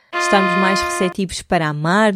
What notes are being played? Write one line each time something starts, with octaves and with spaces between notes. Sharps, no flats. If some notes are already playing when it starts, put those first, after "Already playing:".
F4 D#5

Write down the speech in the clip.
estarmos mais receptivos para amar.